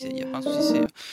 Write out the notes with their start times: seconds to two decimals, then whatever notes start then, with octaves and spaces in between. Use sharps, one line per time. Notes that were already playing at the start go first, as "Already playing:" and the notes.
Already playing: C4
0.46 D4
0.58 D#4
0.69 A#3